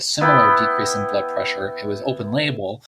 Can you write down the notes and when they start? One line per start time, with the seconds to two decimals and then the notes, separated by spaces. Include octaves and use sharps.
0.21 B3 E4 G5 B5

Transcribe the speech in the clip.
similar decrease in blood pressure. It was open label.